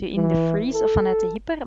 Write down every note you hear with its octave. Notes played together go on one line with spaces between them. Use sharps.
E3
A4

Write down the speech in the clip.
u in de freeze of vanuit de hyper,